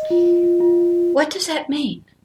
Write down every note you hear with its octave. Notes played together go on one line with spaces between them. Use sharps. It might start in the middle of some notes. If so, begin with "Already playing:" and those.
Already playing: D#5
F4
F4
F4
F4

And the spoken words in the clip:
What does that mean?